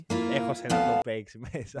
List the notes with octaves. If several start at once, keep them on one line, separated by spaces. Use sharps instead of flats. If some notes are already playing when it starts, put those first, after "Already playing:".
A#3 E4 F4
D2 B3 F5 A5